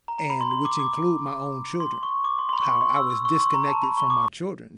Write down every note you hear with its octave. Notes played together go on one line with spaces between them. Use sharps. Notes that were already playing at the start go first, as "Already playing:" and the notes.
A#5
A#5
B5
C6
C6
D6
D6
C6
C#6
D6
C6
C6
B5
C#6
C6
C6
E6
E6
C#6
C6
A#5
A5
B5
C#6
D6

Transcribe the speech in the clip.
and which include my own children. How I was disconnected from my children.